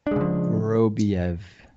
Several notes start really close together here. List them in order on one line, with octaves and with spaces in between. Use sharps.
D4 G#3 C#3 F3